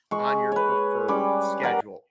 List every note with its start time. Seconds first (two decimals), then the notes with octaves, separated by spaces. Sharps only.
0.11 G#3 C#6
0.52 B4 C#5
1.08 G3 C#4 D6
1.63 A#4 F#5 B5